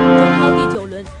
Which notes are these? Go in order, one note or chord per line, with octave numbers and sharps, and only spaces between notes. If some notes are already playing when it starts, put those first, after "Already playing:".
Already playing: D3 F3 C4
F4